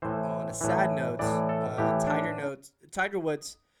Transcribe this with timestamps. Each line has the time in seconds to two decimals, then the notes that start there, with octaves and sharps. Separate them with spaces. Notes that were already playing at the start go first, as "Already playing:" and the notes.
0.02 A2 E3 C5
0.61 A2 E3
1.19 A2 E3 D5
1.49 A4
1.78 A2 E3 G4
2.07 D4